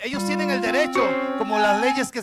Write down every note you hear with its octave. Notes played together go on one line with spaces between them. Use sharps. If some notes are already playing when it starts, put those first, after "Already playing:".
G3 F4
C4
C#4 F#4 C5
G#5 A5